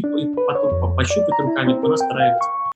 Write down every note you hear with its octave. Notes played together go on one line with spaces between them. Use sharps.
D4
B4
C#5
F2
D5
A#5
E4
C4
A#4
G5
F5
C#6